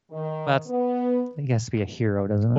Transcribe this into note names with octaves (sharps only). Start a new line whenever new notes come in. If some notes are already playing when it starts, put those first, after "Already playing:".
D#3
B3